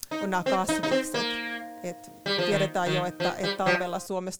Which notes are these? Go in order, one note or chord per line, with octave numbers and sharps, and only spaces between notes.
D#4
C4
D#4
D#4
C4
A#3
G3
F3
D#3
D#3
F3
G3
F3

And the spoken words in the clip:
on nämä kasvikset. Et tiedetään jo, että, että talvella Suomessa